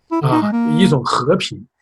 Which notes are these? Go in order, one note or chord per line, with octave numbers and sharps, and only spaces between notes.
E4
D3
D#4
G#3
A#3